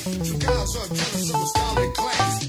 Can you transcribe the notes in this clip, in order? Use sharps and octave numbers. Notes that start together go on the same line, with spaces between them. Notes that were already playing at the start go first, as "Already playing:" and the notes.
F#3
E3
D3
C#3 B4
E3
F#3
E3
D3 A4
A4
B2 B4
A4
A2 G4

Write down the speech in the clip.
Some guys are jealous of my style and class.